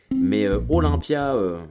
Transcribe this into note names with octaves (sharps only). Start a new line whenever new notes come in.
C4
A#1
E2